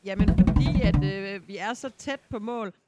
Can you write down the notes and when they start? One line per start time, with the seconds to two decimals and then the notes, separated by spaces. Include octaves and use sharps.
0.19 F#3
0.28 E3
0.38 F#3
0.47 E3
0.56 D3
0.66 E3
0.75 F#3
0.84 E3
0.94 D3